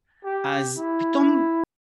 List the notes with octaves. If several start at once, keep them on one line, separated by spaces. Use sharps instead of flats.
G4
E4